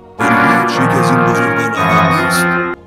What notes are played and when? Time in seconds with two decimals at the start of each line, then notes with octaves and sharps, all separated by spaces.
0.19 B2 G3 A#3 C#4 D4 F4
0.74 A#2 D#3 F3
1.33 C#4 A#4
1.76 F#2 E3 F3 C#6 D#6 A#6
2.16 F3 C4 F4